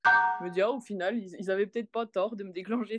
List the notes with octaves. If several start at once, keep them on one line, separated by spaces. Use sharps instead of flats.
F#5 A#5 D6 F#6 G6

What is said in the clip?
Je me dis, ah, au final, ils, ils avaient peut-être pas tort de me déclencher